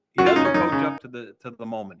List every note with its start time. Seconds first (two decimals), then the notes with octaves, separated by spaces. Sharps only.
0.18 F#2 F#4
0.26 F4
0.36 C#3 D#4
0.45 C#4
0.54 F#2 D#4
0.72 C#3